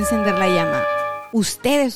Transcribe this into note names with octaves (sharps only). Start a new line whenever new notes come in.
D5 G#5 D6